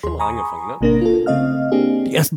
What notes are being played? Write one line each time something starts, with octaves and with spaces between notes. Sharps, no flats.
D#2 G#4 C6
G#5 A#5 B5 C#6 D#6
A1 C3 A#3 D4 A#4 A#6
F4 A4
C#3 A3 C4 D#5 F5 F6
A#3 C4 D4 G4 G#4